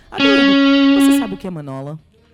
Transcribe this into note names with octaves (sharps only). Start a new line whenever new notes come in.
C#4